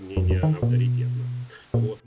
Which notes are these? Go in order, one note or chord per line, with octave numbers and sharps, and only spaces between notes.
F#2
F2
F#2
D#3
A#2
B2
A#2